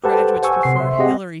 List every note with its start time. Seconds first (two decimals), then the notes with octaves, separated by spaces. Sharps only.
0.04 G4 A4 B4 C5 F#5 A5
0.43 C5 F#5 G#5 C#6 E6
0.63 C3 C7
0.76 E5 C6
0.99 C4 G4 G#4 D#5 F#5